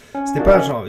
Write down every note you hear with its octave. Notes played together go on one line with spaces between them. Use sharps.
C#4
A#2 F3 A#3 D4 D#4 F#4
C#4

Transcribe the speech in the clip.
c'était pas genre...